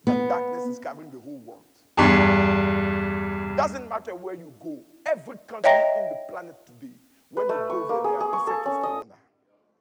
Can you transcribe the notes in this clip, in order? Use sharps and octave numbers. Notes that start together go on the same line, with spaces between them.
B3
E2 G2
C#5 D#5 E5 G5 A#5 A#6
B4
A3
C#6
A#3
G#4
G#4
C#6
A4
C#4
D#5